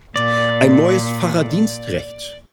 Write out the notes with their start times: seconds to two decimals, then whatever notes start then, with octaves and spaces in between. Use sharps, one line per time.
0.16 A#2 D5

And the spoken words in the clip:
Ein neues Pfarrerdienstrecht